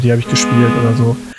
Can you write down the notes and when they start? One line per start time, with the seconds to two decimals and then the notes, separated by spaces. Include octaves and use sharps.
0.24 G#3 B3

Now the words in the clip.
die habe ich gespielt oder so.